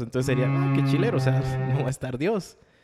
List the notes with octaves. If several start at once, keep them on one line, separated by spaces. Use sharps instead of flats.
C#3
C3